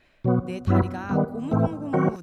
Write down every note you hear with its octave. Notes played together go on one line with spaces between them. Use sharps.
B2 F#3 B3
G2 F#3 B3 E4
D#3 G3 B3
A2 E3 A3 C4
D#3 F#3 C4 F#4